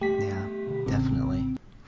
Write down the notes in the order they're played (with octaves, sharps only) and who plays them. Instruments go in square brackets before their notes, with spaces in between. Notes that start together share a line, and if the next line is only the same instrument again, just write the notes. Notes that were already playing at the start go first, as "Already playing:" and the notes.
[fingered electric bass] A3 B3 [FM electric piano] G4 B6
[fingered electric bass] B2 D3
[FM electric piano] A1 C#3 [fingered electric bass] C4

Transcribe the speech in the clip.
Yeah, definitely.